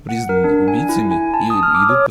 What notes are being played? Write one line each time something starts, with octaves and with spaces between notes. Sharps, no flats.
F#5
A#4
D4
G#5
E4
G#5
A5
D#6
F6
D6
C#5